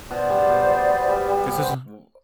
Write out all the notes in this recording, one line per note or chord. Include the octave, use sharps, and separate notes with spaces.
B2 C5 D5
G3
B2
B3
B3
G3
G3
B2
C5